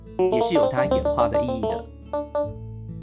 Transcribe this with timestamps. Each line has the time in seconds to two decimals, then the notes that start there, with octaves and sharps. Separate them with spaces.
0.19 F#3
0.32 A3
0.41 A#3
0.55 D4
0.63 C4
0.77 D4
0.91 C4
1.05 D4
1.20 D4
1.34 D4
1.49 C4
1.63 A3
1.70 A#3
2.13 D4
2.35 D4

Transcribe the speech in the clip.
也是有它演化的意义的。